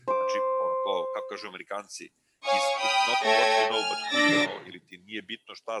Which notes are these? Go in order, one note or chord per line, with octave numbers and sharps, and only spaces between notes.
C5 D6
C#5 F5 G#5 C#6 D#6
G5 B5 D#6 F6
A3 A4 C#5 G5 G#6 A#6
G#5 F6
D4 D6 E6 A6 A#6